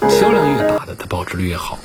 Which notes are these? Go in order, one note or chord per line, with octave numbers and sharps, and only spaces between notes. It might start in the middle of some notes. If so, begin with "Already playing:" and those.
C#2 C#3 G#4
A#4
G#4
A#4
G#4
D#4